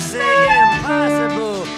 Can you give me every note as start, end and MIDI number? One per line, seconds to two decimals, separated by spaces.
0.19 0.46 73
0.48 0.77 81
0.88 1.40 62